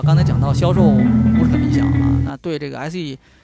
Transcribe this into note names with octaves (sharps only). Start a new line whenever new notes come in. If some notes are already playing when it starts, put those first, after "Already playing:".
D3
E1 E3
C#3
E1 G#3
B3
E1 A3
A3
E1 B3
D4
E1
C#4
E1 C#4